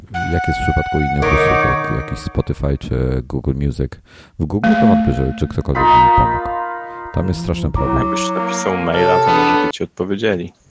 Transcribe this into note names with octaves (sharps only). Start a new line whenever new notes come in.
F#5
D#3 D#4 C#5 D6
A3
A#3 D#4 F4 B5
F#3 E4 A#5 D6
A#3
C3 A4 C#5 F6
B3 D4